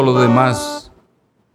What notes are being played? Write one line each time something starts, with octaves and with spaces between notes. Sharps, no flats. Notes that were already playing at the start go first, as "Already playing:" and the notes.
Already playing: F#3
D4 G#4
F#4